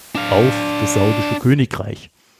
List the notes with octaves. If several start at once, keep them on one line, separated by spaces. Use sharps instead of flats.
D4 F5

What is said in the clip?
auf das saudische Königreich.